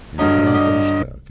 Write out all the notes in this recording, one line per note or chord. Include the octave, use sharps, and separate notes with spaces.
G2 D3 F#3 D#5
D5
D#5